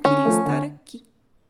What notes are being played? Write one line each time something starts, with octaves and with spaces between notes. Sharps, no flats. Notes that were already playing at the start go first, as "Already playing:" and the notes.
D3 C#4
F3 A3
D3